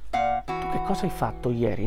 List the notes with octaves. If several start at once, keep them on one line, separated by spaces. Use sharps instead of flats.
A#2 F5 F#5
E3 F#4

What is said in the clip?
Tu che cosa hai fatto ieri?